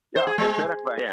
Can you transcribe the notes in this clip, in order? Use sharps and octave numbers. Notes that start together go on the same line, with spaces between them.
C5
G#4
G#3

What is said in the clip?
Ja, en Bergwijn Ja.